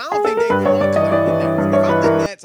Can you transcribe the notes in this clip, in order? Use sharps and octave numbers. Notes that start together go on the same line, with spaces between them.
G#4
A4
A#4
G2 B4
G2 C#5
G2 D5
E3 D#5
E3 D5
E3
E3
G2
E3 C#5
E3 B4
E3 A#4